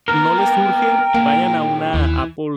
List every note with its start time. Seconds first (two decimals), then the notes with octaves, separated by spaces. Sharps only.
0.08 A#3 B3 A#4
0.37 G5
1.14 A#2 G#3 A#3
1.94 D#2 E3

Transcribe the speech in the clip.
no les surge, vayan a una Apple